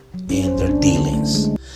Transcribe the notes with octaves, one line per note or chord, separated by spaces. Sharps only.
F#3
C#4
C5
D4
D3
E4
A3
G#3